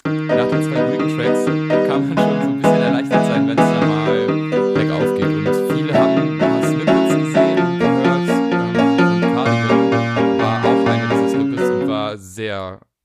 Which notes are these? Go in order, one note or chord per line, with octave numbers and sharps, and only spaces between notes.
D#3
G3 B3 D#4
D#3
G3 B3 D#4
D#3
G3 B3 D#4
D#3
G3 B3 D#4
C#3
E3 G#3 B3
C#3
E3 G#3 B3
C#3
E3 G#3 B3
C#3
E3 G#3 B3
D#3
G3 B3
D#3
G3 B3
D#3
G3 B3
D#3
G3 B3
D#3
F#3 A3 C#4 E4
D#3
F#3 A3 C#4 E4
D#3
F#3 A3 C#4 E4
D#3
F#3 A3 C#4 E4
F3
A#3 C#4
F3
A#3 C#4
F3
A#3 C#4
F3
A#3 C#4
A#2
G3 A#3 C#4
A#2
G3 A#3 C#4
A#2
G3 A#3 C#4
A#2
G3 A#3 C#4
C#3
F#3 B3
C#3